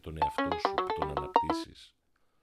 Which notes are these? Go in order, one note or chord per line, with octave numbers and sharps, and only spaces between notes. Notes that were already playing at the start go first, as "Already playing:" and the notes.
A5
C#4
G#4
G3
F#3
A4
G3
F#3
A#5
E4